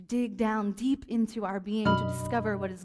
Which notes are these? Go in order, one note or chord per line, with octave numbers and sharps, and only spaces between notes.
F#2 B2 D4 D#5 B5 F6